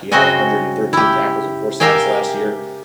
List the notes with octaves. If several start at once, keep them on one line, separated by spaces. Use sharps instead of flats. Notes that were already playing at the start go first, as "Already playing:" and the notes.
C#3 C4 F#4 D#5 F#5 G#5
E4 G4
G4 A#4 E5 F5 G5 G#5